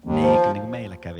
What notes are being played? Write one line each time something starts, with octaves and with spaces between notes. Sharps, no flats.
D#2
F3